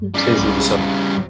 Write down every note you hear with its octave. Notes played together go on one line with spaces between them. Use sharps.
C#3 G3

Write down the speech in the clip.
Sí, sí, sí